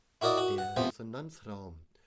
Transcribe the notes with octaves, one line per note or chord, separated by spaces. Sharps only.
E4 F#4 A#4 D5 D#5
F#4
F#5
C3 F3 B3